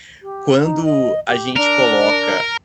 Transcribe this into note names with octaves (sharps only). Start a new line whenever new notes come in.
G4
D#4
D#5
G4
D4 A#4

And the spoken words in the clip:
Quando a gente coloca